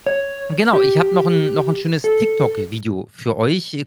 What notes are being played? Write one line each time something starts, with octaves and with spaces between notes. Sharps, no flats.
C#5
G4
A4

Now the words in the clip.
Genau, ich habe noch ein, noch ein schönes TikTok-Video für euch.